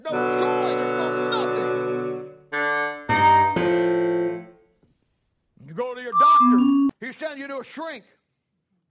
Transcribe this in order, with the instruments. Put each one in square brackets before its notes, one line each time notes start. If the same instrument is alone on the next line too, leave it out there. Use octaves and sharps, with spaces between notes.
[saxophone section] B2 D3 F#3 B3
[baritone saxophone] D3
[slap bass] G2 [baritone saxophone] D#4
[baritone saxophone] A2 [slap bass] F3
[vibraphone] D6
B3
C#4